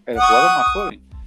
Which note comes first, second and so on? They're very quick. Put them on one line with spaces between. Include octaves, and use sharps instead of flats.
F#5 D#6 C#6